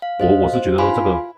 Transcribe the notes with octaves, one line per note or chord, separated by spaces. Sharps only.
F5
C5 D#5 F5
C5
F4 F5 G#5 B5 C6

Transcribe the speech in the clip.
我我是觉得说这个